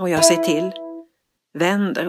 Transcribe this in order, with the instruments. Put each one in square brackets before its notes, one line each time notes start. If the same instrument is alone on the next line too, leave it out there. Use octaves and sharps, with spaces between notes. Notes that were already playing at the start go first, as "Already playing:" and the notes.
[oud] E4 B4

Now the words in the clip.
och gör sig till, vänder